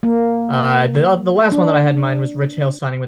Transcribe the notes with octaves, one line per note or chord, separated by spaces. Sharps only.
A#3
D4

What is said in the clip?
Uh, the the last one that I had in mind was Rich Hill signing with